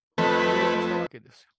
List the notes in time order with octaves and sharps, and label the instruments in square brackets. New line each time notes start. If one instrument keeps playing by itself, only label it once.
[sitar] F2 [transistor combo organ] A3 B4